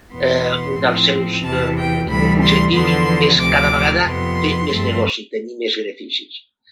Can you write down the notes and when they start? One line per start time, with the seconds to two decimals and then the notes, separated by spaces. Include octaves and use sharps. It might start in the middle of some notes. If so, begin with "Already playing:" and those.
0.14 E2 B2 B3 C6
0.79 A2 F3 C4
1.44 E2 C3 E3 A5
1.77 G5
2.09 D2 C3 E3 G3 B5
2.42 C6
2.74 E2 D3 F3 B3 C6
3.39 D2 C3 F3 C4 D6
4.04 F2 C3 F3 B3 C6
4.70 G2 F3 A3 C4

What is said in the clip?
eh, un dels seus eh, objectius és cada vegada fer més negoci, tenir més beneficis.